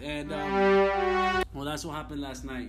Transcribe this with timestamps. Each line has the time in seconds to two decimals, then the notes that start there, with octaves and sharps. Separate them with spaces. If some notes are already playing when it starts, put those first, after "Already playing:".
0.25 G3
0.90 F#4